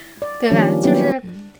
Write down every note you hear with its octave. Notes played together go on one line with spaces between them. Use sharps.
D5
D#3 F3 G3 A#3 C#4 D4
F#3 A#3 B3 C#4 E4 G4